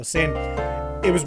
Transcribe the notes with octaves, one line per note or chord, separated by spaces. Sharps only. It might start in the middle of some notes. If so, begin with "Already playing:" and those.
C2 D4 A#4 D#5
C4 F5
D3 F4 A4 C5
E4 G#4 A#4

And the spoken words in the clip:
was saying, it was